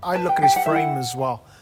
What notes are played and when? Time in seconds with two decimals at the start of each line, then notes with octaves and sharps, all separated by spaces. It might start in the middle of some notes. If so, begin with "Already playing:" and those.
0.15 B4 A5
0.29 G5
0.42 G4 G5
0.56 F#5
0.66 E4 E5
0.76 F#5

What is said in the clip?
I look at his frame as well.